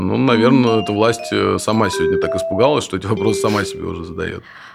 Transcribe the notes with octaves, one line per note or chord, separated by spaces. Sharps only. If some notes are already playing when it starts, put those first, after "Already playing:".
A#3
F5
D#5
B5
G4
E5
G4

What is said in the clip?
Ну, наверное, эта власть э, сама сегодня так испугалась, что эти вопросы сама себе уже задает.